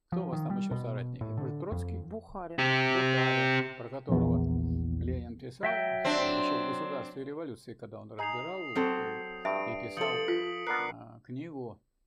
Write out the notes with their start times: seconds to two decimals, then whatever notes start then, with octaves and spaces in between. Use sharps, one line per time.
0.12 F3
0.33 D#3
0.50 G3
0.71 B2
1.21 A2
1.37 D3
1.72 F2
2.59 C4 G4
4.09 A#1 E2
5.63 F#3 E5 G5
6.05 C4 D4
8.19 D#4 G#4 D#6 C7 F7
8.75 F#3 C4 A4
9.45 G2 E5 D7
9.97 F3 A4 D#6 C#7 F#7
10.28 F4 B6
10.67 B3 D4 A#4 F#6 C7